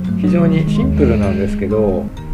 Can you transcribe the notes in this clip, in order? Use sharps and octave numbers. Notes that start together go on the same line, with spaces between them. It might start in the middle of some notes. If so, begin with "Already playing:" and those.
Already playing: F#3
A3
F#3
D#3
D#3
G#3
D#2
G#3
G3